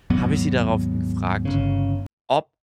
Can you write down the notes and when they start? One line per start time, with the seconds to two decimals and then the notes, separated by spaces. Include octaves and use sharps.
0.10 D#2 G#2 F#3 B3
1.45 G1 C#3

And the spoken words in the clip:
habe ich sie daraufhin gefragt, ob